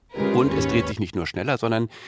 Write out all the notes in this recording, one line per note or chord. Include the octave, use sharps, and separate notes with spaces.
C#3 G#3 F4 G4 A#4 B4
G#1 D#2 C#4 B4 C#5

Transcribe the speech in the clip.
Und es dreht sich nicht nur schneller, sondern